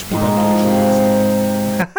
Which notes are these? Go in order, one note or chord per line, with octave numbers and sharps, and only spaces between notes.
G#2 D#3 G#3 D#4
F3
C3